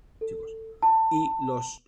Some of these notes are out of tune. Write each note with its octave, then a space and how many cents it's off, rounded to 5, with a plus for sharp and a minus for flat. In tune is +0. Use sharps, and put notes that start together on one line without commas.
A4 +20
A5 +20